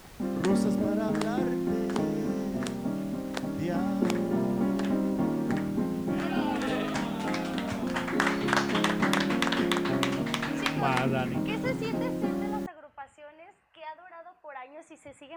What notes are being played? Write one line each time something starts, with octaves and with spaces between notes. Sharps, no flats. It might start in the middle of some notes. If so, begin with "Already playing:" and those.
G3 C4 F4
A#2 G3 A#3 C#4
A#2 G#3 D#4
D#3 G#3 D#4
F3 C4 F4
G3 C4 F4
D#3 G#3 C#4 F4
G3 C4 F4
C3 G3 A#3
D#3 G3 C#4
G3 C4 D#4
D#3 G3 C#4
A#2 G3 C#4
A#2 F3 G#3 C#4 F4
C3 G3 A#3 F4
G3 C#4 F4
G3 C4 D#4
D#3 A#3 C#4 F4
D#3 G3 C#4
F3 G#3 C4
D#3 G3 C#4 F4
A#2 G#3 C4 D#4
D#3 G#3 C4
D#3 G3 A#3 C#4
F3 G#3 C4 D#4
G3 A#3 C#4
A#2 F3 C4
F3 G#3 C#4 F4
C#3 G#3 C#4 F4
F3 G#3 D#4
D#3 G3 C#4 F4
F3 A#3 C#4 F4
F3 G#3 C#4 F4
C3 G3 C#4 F4
D#3 A#3 D#4
D#3 A#3 C#4
F3 A#3 C#4
A#2 F3 G#3
D#3 G3 C4 D#4
C#3 F3 C4
F3 C4 D#4
G3 C#4 F4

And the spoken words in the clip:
rosas para hablarte de amor. Más, Dani. ¿Qué se siente ser de las agrupaciones que ha durado por años y se sigue